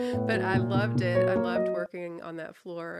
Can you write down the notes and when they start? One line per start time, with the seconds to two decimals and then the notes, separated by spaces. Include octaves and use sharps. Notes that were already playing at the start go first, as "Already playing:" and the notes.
Already playing: B3
0.13 A2
0.33 F#3
0.54 A#2
0.74 A#2
0.95 A#2
1.15 F#3 C#5
1.36 A#3
1.55 F#3 D#5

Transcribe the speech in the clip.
but I loved it. I loved working on that floor.